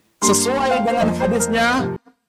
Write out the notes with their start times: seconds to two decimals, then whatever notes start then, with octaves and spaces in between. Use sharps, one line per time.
0.22 G2 G3 A#3 C6
0.61 G5
0.71 F5
0.90 C5
1.00 F2 F3 A#3 D#5
1.20 C5
1.40 A#4
1.79 C3 F3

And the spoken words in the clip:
Sesuai dengan hadisnya